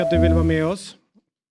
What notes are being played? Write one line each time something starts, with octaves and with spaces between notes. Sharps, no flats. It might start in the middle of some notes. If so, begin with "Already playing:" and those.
Already playing: E5
E2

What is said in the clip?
att du vill vara med oss.